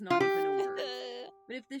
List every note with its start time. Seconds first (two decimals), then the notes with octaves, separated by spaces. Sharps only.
0.10 F4
0.20 G4